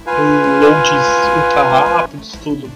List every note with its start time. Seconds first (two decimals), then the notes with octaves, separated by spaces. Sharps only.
0.07 F4 B4 F5 G#5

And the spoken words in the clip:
com loads ultra rápidos, tudo.